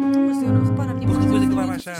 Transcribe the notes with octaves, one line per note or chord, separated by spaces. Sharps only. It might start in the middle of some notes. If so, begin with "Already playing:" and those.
Already playing: C#4
A#1 G#2 C4
G#1 G2 C4